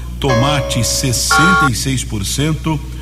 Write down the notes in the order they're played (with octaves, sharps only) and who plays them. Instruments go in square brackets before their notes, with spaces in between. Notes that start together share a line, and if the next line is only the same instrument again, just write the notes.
[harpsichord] D#4 C#5 C6
[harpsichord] A4 [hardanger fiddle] G5 [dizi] C#6 [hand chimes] F6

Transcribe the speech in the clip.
tomate 66%,